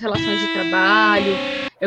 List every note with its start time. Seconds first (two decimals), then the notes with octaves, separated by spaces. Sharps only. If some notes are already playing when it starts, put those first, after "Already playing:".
0.15 E4
1.17 C4 C#5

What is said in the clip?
relações de trabalho, é